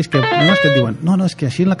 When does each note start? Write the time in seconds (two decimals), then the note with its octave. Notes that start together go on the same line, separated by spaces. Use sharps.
0.15 D5
0.23 A4
0.32 F4
0.40 E5
0.48 C#5